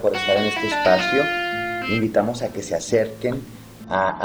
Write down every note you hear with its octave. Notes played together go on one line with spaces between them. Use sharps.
F#4
F#4
E4
D4
D#4
F4
C4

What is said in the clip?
por estar en este espacio. Invitamos a que se acerquen a